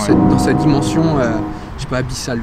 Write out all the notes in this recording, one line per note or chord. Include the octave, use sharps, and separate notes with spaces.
D#2 G#2 C3 D#3 E3 G3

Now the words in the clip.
cette, dans sa dimension, je sais pas, abyssale.